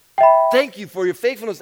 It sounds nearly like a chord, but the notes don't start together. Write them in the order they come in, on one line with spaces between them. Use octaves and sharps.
G5 E5 B5